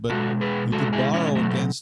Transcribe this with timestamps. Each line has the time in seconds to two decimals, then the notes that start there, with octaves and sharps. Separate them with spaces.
0.10 B2 G#3 F#4 A4
0.41 G#4 B4
0.72 B2 G#3 F#4 A4
0.93 E4 G#4
1.14 C#4 E4
1.35 B2 F#3 A3
1.50 A3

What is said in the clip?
but you could borrow against